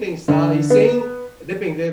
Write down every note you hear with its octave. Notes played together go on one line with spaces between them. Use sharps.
D3
B3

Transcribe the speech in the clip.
pensar e sem depender